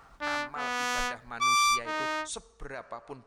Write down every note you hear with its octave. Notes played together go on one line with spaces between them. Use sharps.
D4
B3
D6
D#4